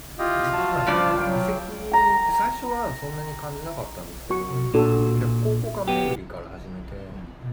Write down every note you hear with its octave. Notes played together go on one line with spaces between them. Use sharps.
E4 F4 G4 D#5
F#4 A5
G2 C#3 F3 D5
F#3 G5
G5 A#5
F#4 C#6
A#2 D4 F#4 A4
B3 G4